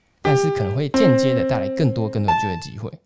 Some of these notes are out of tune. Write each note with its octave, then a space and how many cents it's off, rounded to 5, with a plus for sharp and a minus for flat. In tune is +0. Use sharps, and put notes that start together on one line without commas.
G4 +25
C4 +20
A5 -10